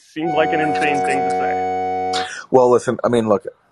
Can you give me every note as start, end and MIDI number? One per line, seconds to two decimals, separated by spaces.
0.24 2.21 42
0.24 2.21 78